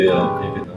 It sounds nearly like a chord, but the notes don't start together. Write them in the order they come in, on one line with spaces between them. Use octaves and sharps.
G#3 G4 C#4 B4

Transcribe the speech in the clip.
ja, ja, genau.